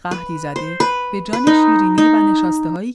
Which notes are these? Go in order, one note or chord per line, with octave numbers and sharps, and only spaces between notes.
B4
C5
B4
B4
D#4
D#4